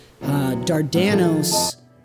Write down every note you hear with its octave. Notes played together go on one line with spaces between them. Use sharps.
E2 C3 D#3 F#3
G#2 B3 C#4
D#3 F3 G#4 A4
F2 D#5 A5